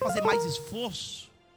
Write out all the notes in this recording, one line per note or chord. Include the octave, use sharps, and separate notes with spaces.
C5
F5
D#5
A4
A#4